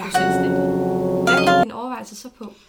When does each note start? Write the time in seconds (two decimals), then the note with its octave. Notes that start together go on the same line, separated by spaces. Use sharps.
0.14 F2 C#3 F#3 C#4 F#4 F#5
1.27 F5
1.37 D#5
1.47 F4 F5